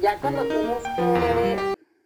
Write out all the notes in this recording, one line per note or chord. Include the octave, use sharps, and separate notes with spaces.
C#3
A#4
D#4
A#3
G5
F3
E2
A#2
G3
G4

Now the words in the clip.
Ya cuando tienes que